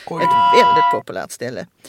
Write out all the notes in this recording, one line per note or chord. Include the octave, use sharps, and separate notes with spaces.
F5 B5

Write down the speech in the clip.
Ett väldigt populärt ställe.